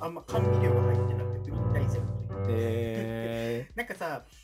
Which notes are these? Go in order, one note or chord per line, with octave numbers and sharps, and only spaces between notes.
G2 B2
A#1 G2
G2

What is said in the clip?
あんま甘味料が入ってなくて、プリン体ゼロという。え なんかさ、